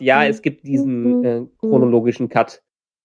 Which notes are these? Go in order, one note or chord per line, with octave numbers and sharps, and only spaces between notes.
A3
C#4
B3
A3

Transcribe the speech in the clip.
Ja, es gibt diesen äh, chronologischen Cut.